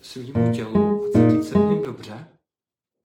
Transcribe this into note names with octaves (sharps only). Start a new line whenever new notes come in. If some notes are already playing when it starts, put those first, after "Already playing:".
A#2
G#3
A#2 D#4
G#3